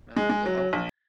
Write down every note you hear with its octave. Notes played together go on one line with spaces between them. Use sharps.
G#3
G#3
F#3
F#3
A#1